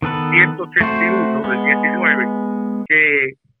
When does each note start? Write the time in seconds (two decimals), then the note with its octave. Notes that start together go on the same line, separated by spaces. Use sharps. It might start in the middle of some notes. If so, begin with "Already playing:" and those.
0.02 D#3 B3 A4 B4
0.81 A3 C4 F#4 C5
1.44 G#3 B3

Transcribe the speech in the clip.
181 del 19 que